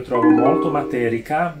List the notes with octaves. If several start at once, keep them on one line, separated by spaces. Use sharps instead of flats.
F#4
D#4
C#4
A#4
G4